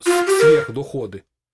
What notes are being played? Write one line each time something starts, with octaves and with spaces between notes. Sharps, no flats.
F4
G4
A#4